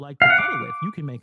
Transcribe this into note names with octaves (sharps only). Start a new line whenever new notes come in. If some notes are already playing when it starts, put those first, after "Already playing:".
F5
F#5
D6